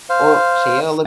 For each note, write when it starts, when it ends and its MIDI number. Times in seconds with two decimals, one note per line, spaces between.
0.09 0.80 72
0.09 0.80 77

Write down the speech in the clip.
o şeyi alır.